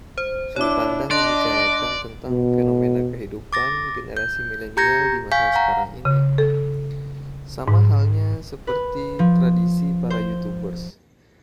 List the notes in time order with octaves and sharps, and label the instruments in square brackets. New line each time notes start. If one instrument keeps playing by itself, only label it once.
[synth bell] C5
[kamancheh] D4 E4 [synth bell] C#5 D6
[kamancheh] D4 D#5 [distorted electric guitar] D5 [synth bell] C6 F#6 A#6
[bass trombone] B2
[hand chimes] D6 A6 A#6
G6
G4 A#5 G6 G#6 A#6 C#7
F5 G#5 C#6 G6 B6
F5 F#5 A#5
[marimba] C#3
A4
G#2
[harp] B4
F3
C5